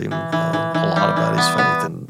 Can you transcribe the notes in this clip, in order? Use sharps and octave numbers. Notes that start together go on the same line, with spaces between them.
E3
E3
E3
E3
G3
E3
B3
B3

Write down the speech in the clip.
him uh, a lot about his faith and,